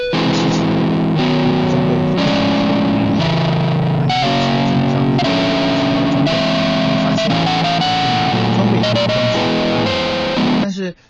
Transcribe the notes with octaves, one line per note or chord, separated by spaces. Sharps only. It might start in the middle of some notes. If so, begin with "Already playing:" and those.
Already playing: B4
E3 G#3 C4
D#3 F#3 B3
A2 F3 G#3 C#4 D5
C#3 E3 E5
F#5
C#3 F#3 A#3 C#4 F5
F5
D3 F3 A3 C#4 E5
E3 G#3 C4 E5
E5
A2 E3 A3 C#4 F5
F#5
F5
F#5
A#2 F#3 A3
D#5
D5
D#5
E3 G#3 B3
C5
D3 F3 G#3 B3